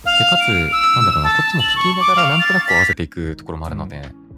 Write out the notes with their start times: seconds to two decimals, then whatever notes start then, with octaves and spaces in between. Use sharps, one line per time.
0.06 F5
0.40 D7
0.72 E6
1.24 A5
1.60 F#7
1.76 C#6
2.00 D6
2.16 F5
2.39 A6
2.68 B6